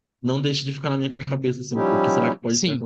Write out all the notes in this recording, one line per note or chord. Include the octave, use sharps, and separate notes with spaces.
F3 G3 C#4 D#4 E4 G4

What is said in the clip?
não deixo de ficar na minha cabeça assim, o que será que pode ter Sim,